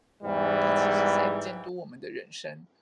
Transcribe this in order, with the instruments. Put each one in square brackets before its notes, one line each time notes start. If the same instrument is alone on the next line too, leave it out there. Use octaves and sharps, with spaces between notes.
[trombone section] E2 G#2 E3 G3